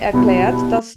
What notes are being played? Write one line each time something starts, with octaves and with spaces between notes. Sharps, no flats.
B2 G3 B3 E4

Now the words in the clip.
erklärt, dass